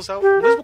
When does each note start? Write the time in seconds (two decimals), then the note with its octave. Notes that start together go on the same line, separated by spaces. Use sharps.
0.22 G4
0.42 A#4